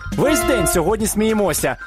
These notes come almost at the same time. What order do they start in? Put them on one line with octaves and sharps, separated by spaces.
F4 E5 F5